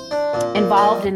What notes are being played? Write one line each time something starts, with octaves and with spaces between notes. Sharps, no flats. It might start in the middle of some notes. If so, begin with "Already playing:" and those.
Already playing: C5
D4
A#2
A#2
G3 D#5